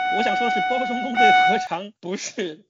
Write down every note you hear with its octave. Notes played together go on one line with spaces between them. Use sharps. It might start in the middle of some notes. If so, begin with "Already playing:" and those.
Already playing: F#5
F#5